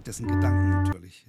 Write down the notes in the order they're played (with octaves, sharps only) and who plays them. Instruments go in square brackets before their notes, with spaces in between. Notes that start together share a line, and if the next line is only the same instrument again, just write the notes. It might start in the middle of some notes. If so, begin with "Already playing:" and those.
[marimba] F#2 [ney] D4